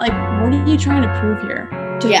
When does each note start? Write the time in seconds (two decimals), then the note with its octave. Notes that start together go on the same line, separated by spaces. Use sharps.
0.07 F#2 B3 F4 A4 C#5
0.89 B3 F4 A4 C#5
1.72 C#3 F#3 A3 C#4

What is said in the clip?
like, what are you trying to prove here? To Yeah.